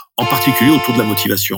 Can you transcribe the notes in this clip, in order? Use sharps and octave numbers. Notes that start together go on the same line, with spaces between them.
F4 A4